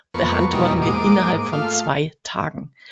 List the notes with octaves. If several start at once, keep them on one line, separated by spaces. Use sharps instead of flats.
F2 A#3 B3 C#6
E2 B2 F#3 G3 A#3 D#4
G#2 A#3 D6 D#6
A3 F4 F5